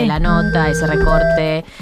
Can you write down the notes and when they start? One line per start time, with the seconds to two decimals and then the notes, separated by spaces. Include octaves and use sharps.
0.24 A1 E3 G#3 G6
0.52 A#4
0.92 G4
1.09 E5